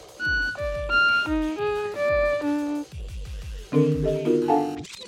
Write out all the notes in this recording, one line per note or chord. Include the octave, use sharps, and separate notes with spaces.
F#6
D5
F6
D#4
G#4
D5
D4
D3 D#3 C4 D4 A4 A#4
G4 A4 D#5
B3 D#4 F4 F#4 A#4
D4 A4 F5 F#5 G#5 A5